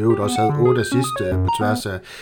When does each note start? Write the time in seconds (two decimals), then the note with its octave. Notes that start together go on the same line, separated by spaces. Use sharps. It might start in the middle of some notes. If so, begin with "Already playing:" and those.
0.10 G4
0.23 B3
0.36 F#5
0.49 D3
0.65 G#4
0.78 G6
0.92 C#4
1.04 D#6
1.16 C#5
1.32 F#2
1.48 A#5
1.61 B3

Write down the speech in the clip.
øvrigt også havde 8 assist øh, på tværs af